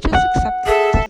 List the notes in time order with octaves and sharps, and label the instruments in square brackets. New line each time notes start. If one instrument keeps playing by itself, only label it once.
[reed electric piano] F#5
[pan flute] G#4 [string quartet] A4 E5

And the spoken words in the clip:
just accept